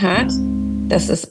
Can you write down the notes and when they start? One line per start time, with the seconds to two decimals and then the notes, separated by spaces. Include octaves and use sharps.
0.13 C#2 G#2 F3 C4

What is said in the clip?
hat, dass es